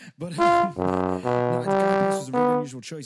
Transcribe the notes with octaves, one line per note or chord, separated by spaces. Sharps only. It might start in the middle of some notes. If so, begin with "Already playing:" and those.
F4
F#2
B2
G3
B3